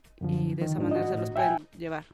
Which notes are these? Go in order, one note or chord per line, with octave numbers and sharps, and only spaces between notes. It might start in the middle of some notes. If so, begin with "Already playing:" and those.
F#2 D3 F3
D#3
G#2 D4
F#4 D#5
A2
E5 G5 G#5